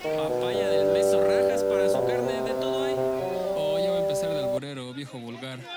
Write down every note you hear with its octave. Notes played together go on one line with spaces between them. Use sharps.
D#3
B2
G2
G2
C3
B2
C3
C3
C3
F#3
G3
G3